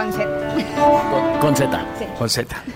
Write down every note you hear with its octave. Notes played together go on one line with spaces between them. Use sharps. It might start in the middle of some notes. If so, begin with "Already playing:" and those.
Already playing: F#4
D3
A3
A3
D4
E4
A2 F#4
E4
A2
D4
E3 C4
A3